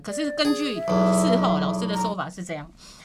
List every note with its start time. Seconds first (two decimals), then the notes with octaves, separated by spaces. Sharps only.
0.09 D5
0.45 G#4
0.75 E5
0.88 B1 E2
1.95 A#5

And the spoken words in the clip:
可是根据事后老师的说法是这样，